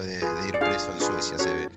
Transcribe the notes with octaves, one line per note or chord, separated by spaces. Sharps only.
F4 G#4 B4
D5
D4 F4 G#4 F5
D4 F4 G#4 B4
C#4 F#4 A4 C#5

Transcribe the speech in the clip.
de, ir preso en Suecia, se ve.